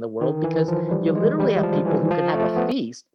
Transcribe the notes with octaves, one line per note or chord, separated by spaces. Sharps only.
D#3
E3
F3
G3
G#3
G3
F3
E3
F3
A3
B3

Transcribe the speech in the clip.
the world because you literally have people who can have a feast,